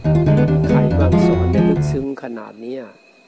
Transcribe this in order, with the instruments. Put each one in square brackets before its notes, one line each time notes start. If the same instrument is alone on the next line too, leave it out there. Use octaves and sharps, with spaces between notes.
[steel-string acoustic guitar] D#2 D#4
F4
D3 G#3 D#4
B3
D#2 D4
D4
G#3 B3
D3
F2 D4
D#4
F3 G#3 F4
F#4
F2
F3 G#3
D2